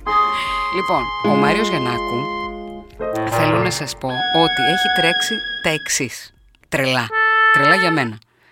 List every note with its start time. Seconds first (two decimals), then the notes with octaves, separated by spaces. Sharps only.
0.06 G#4 C#5 C6
1.24 G#3 F4
2.99 A3 C5 D#5
3.13 A2
3.32 A#2 A#4 G5
3.51 F#1 A3 D6
3.62 C7
4.12 F#5 G#6
7.12 A4